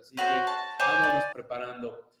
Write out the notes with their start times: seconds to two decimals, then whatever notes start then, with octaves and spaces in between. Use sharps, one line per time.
0.17 C#4 F#4 A#4 C5
0.47 A5
0.80 C5 C#5 G#5 D6
1.03 D5